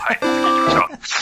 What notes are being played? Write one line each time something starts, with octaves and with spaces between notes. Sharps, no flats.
C4 D4 E4 C5
D6
D#2 E3 E5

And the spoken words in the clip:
はい。次行きましょう。